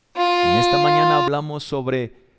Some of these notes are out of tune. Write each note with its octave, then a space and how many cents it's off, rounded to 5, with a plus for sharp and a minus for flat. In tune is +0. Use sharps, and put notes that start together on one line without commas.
F4 +10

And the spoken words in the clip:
Si en esta mañana hablamos sobre